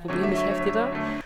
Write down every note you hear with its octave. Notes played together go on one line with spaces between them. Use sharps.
D3 F#3 A3 C#5
E5
C#5
C#5
D3 A3